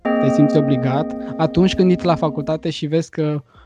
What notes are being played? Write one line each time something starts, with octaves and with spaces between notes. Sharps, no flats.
A#3 C4 G#4 D#5 G5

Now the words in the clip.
te simți obligat, atunci când intri la facultate și vezi că,